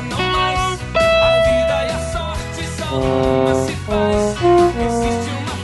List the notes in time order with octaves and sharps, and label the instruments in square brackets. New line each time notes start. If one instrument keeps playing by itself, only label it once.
[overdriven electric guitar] F#4
E5
[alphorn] C3
G#3
F4
A#3